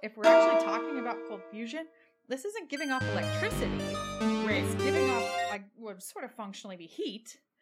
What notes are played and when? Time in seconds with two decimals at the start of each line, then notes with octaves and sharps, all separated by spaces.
0.24 E4 A#4 D6
2.77 G6
3.01 G#2
3.23 D#5
3.51 G1
3.79 D5
3.94 D#6
4.21 A3
4.50 G2
4.79 G4
4.96 C5
5.19 F5
5.38 A#6